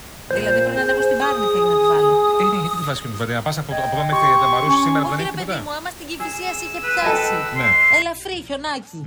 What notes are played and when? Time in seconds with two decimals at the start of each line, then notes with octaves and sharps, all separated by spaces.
0.31 A#2 C5
0.77 G#4
1.22 G#4 D#6
3.71 D#5 G5 G#6
4.12 G4 G5 C6 C#6
4.66 C#4 G#5
6.20 G#4 E6
6.83 B4
7.02 A4 D#5 G5
7.56 C6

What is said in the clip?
Δηλαδή πρέπει να ανέβω στην Πάρνηθα για να τη βάλω. Ε, ναι, γιατί τη βάζεις χιονοκουβέρτα, να πας από, το- από εδώ μέχρι τη Μαρούση σήμερα που Όχι, δεν ρε έχει παιδί τίποτα. μου, άμα στην Κηφισιά σε είχε πιάσει. Ναι. Ελαφρύ χιονάκι.